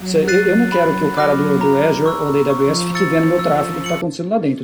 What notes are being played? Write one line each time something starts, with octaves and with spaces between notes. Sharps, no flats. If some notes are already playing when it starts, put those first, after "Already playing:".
Already playing: F#3
F#6 A6 C7 D#7
B5
D6 F6 A#6
A#5
C#6 E6
F3 C#6
E6 A6 C#7
E6
C#7 F#7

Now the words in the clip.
Você- eu, eu não quero que o cara do, do Azure ou da AWS fique vendo meu tráfego que está acontecendo lá dentro.